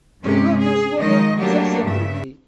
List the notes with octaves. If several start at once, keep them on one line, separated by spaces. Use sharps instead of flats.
G2 C3 G#3 C#4 G4
G#4
D#3 F3 F#3 G#3 D#5
F#3 G3 A3 A#3 D4 G4
G2 C#3 E5